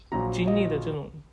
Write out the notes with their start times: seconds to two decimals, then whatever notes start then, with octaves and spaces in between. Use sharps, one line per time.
0.12 A#1 A#2 F#3 A#5
0.47 D#5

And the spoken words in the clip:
经历的这种